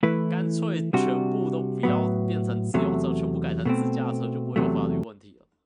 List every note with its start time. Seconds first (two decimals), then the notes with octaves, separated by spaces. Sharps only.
0.03 E3 A3 E4 B4
0.93 C3 G3 D4 F#4
1.83 A2 F#3 B3
2.74 E2 C3 F#3 A3
3.65 B2 A3 C4
4.56 E2 C3 F#3 A3